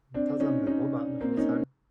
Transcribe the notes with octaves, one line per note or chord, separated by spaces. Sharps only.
C4 D4
C#4 D#4
C#4 D#4
A#3 C4
C#4 D#4